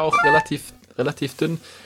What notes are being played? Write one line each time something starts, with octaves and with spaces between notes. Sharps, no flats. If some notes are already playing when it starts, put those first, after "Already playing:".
D6
F5
A5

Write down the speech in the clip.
auch relativ, relativ dünn.